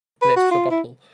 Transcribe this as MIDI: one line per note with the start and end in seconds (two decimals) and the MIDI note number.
0.22 0.32 71
0.36 0.51 66
0.51 0.66 65
0.71 0.81 64